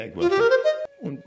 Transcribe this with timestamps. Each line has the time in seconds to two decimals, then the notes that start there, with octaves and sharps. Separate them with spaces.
0.20 F4
0.30 G4
0.40 A#4
0.50 C5
0.64 D#5